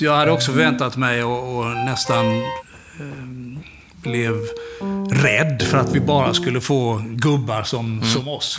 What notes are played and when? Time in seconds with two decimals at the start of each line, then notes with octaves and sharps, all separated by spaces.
0.23 B2 D5 G6 C#7
0.53 B3
1.70 G5
2.07 C5 A#5
4.05 A#3
4.27 A#4
4.81 G3
5.24 D#5
5.60 D1
5.90 F#1
6.26 F3